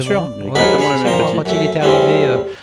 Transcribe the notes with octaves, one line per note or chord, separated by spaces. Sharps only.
D5
A1 G#2 B3 D#4 A#4 B5
G#4 C#5 B5
A#2 F3 G5 A#5
F#2 A3
E2 A2 G3 C4 C#4